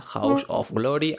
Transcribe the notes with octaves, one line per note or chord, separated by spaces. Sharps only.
C#4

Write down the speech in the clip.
House of Glory.